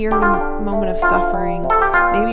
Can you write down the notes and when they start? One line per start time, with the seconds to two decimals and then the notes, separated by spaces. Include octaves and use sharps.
0.11 D3 G4
0.22 F4
0.34 G4
0.41 D4
0.72 A3
1.02 D2 F4
1.34 G3
1.64 C3
1.70 A4
1.82 G4
1.94 A#2 F4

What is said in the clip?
you're in a moment of suffering. Maybe